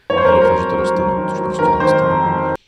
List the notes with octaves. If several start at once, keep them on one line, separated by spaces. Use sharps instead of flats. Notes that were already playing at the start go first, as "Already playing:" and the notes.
F2 C#5
C5
A#4
F#3 C5
A#4
F2
F#3
F#3
D#3
F#3
D#3 A#4
D#3 C5
F2
F2